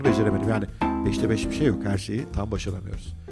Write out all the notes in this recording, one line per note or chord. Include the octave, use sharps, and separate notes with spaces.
G#3 C4 E4 F#4
G#3 C4 E4 A5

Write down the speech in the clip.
Onu beceremedim. Yani 5'te 5 bir şey yok. Her şeyi tam başaramıyoruz.